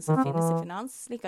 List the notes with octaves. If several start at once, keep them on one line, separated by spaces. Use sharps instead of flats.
D#3
C4
C#3
E3